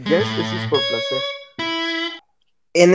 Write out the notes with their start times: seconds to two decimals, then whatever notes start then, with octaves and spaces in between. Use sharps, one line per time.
0.06 G#3
0.20 A2
0.74 C#5
1.59 E4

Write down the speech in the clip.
ya es, eso es por placer. En